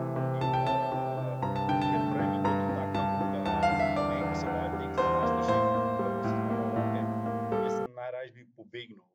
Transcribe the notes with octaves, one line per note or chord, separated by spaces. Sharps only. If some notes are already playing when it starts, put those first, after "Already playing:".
Already playing: C3 E3 A3
C3
C3 A5
G5
C3 A5
C3
C3
G2 A#5
A5
D3 G5
A5
A3
G2
G2 A#5
G2
G2 A5
G2
E2 A5
F5
D3
E5
E2 D5
E2
E2
G3
E2 C5
A#3
A2 C5
A#3
G3
A2
A#3
A2
A2
A#3
G3 A4